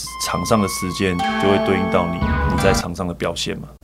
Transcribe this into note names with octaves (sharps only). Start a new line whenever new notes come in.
C6
C#6
A3 G4 G#5
C#2 G#3 A#3 B4
G#1 E4 D5 F5 G5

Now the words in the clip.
场上的时间，就会对应到你你在场上的表现嘛。